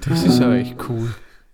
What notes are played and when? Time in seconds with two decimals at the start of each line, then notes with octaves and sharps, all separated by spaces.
0.10 E3
0.19 F2
0.29 B2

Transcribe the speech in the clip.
Das ja. ist ja echt cool.